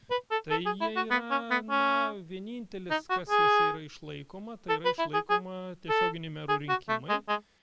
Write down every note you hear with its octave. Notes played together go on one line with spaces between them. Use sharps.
B4
A4
A4
G#4
E4
F#4
B3
C#4
B3
C#4
D#4
F#4
G#4
A4
B4
E4
G#4
G#4
A4
G#4
F#4
A3
G#3
G#3